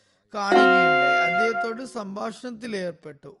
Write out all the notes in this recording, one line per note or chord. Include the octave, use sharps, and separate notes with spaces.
C4 F#4 F5